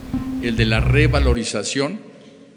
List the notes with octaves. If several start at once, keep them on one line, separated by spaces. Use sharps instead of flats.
C4
A#1
B1
C2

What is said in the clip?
el de la revalorización